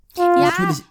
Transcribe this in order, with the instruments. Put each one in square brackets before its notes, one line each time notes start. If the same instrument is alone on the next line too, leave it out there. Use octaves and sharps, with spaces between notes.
[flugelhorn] F4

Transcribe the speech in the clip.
Ja, Natürlich.